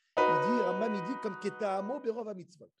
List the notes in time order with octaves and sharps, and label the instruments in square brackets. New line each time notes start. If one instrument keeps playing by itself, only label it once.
[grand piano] D#4 F#4 B4